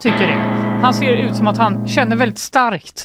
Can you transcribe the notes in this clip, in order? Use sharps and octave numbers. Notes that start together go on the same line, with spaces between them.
A#2 G#3 C4 E4 A5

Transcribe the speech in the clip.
tycker det. Han ser ut som att han känner väldigt starkt